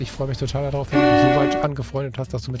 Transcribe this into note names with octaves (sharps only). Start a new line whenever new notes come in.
D4 F#4